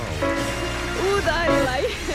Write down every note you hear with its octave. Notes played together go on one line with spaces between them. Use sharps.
C#4 E4
C#4 E4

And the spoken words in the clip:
Udarila je